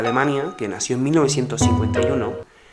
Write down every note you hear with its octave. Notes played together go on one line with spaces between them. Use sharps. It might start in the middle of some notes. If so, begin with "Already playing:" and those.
F#5 D#6
D3
F2 G#2 B3 F#5 B5
F#4 A#4 C5 D#5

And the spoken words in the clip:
Alemania, que nació en 1951,